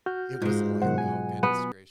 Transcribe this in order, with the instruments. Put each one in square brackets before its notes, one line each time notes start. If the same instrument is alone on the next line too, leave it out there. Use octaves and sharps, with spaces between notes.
[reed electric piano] F#4 F6 G6
[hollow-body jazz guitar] G#2 G#3 [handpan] F4
[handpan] B2 F#3 F#5 [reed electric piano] D#3 C5
[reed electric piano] G#5
[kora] B3